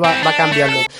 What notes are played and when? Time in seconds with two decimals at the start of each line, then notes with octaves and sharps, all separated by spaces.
0.04 C4 E4
0.23 D4
0.52 A3
0.69 A4